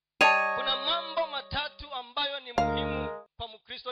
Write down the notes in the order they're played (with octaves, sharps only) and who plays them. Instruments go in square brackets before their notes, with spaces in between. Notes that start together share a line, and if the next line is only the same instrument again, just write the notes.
[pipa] G3 A5 [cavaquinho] C#5 D#5 [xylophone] D#7 F7
[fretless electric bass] D2 [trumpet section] G#3 A#4 [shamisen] F5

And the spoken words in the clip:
kuna mambo matatu ambayo ni muhimu kwa mkristo.